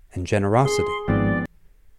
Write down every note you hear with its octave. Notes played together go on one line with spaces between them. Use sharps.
G#4 C6
G#1 G#2 F3 B3 C4 D5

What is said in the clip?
and generosity.